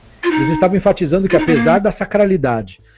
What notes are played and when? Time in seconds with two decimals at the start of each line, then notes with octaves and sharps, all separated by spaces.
0.24 F4
0.31 D#4
1.30 F4
1.38 D#4
1.48 B3
1.55 A#3